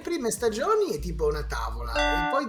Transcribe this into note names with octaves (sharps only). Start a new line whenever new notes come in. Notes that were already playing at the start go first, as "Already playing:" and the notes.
A1
F#1 D4 D5 F#5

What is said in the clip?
prime stagioni è tipo una tavola e poi